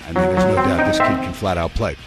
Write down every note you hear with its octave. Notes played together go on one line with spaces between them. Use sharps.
F#3
F#3
C4
D#4 G5
C4 E5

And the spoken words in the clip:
I mean, there's no doubt this kid can flat out play.